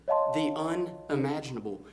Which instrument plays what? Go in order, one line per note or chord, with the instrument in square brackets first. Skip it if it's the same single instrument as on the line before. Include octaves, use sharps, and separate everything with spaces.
[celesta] C#5 D#5 F5 A5 C6